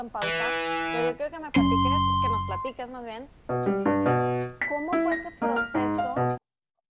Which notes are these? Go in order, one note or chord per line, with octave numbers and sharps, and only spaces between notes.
E3
F#1 F#3 C#4 C6
B2
G3
G2
B2
B6
E4
A#6
A#3
F6
G#2
F5
B2